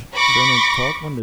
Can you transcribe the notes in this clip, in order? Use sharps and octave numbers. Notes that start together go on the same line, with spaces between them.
B5 C#6 D6 A#6